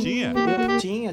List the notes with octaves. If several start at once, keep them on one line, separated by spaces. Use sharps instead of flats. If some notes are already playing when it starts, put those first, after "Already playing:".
Already playing: B3
A#3 G4
F#4
A#3 F#4
G4